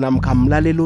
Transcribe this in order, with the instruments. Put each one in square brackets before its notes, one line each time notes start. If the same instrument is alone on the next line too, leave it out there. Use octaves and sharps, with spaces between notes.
[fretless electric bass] G#1 G2 D#3 F#3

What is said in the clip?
namkha mlalelo